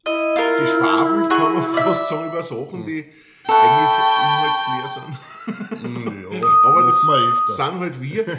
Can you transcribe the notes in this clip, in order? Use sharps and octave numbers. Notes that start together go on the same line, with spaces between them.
E4 D#5
F4 A#4
F#4 G#4 C#6
D5 E5
A4 E5 F#5 G5 A5 B5 C#6
D#6